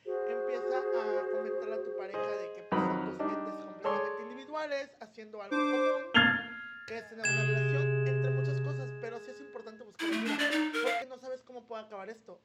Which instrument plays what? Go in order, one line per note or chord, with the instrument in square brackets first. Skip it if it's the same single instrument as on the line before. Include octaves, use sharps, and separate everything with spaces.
[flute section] F#4 G#4 C5
[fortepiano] G#4 C5 D#5
F2 D#3 F#3 B4 B5 D#6
G3 D4 D#4
G#4 A4 C#5 D5 C6 C#6
[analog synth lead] D4 [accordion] C5 D6
[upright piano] F6 G#6 A6 C7 F7 G7
[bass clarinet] C3 [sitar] G#3 [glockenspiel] G#6 E7
[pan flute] E4
A3
D4
D5
D#4
A#4
F5